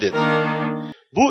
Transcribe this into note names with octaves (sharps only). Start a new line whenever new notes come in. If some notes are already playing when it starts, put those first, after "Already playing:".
D#3 A#3 D4 A#4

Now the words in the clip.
dedi. Bu